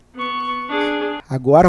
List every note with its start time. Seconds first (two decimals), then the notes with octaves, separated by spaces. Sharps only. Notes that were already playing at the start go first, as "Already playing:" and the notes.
0.14 B3 C#6
0.68 D4 G#4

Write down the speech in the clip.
Agora